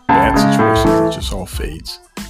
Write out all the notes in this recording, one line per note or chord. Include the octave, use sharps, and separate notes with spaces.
C#2 A5
C#3 G#3
A2
E3 A3